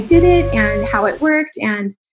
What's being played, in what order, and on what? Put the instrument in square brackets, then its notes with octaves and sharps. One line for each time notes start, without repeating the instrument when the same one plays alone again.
[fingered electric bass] G1 [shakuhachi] C#5